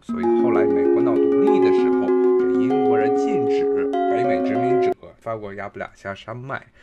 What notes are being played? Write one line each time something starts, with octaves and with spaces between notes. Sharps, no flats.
A#3
F4 G#5
C#4
G#4
C#4
F4
C#4
G#4
C#4
F#4 G#5
F#4
C4
C4
F#4
F#4
C4
C4
G#4 F#5
G#4
C#4
C#4
G#4
G#4
C#4
C#4
F#4 F5
F#4
C4 C#5
C4 D#5
F#4 F5
F#4